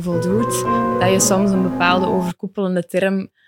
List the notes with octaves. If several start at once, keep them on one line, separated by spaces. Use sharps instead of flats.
B2 B4
B2
C5
F#3
A#3 C5
F#3
B4
B2
G#3 C#5
E4 D5
C4 G5
C4 G#5
G#3
G#5
A5
E4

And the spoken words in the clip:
voldoet, dat je soms een bepaalde overkoepelende term